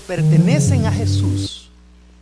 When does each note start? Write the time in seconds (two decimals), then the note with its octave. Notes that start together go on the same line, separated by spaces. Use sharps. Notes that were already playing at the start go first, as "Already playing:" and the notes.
0.18 D#3
0.34 F3
0.51 C#3
0.67 G2
0.84 G2